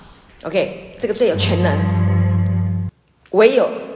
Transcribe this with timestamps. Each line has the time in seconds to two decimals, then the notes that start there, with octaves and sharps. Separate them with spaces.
1.32 G2 F3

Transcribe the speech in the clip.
，OK，这个最有权能。唯有